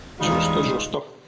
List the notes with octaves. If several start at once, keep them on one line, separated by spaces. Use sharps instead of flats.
G#2 G3 G#3 D#4 F4